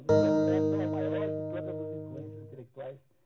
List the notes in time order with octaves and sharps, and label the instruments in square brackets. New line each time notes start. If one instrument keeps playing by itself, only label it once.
[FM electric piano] G#2 A#4 [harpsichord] D#3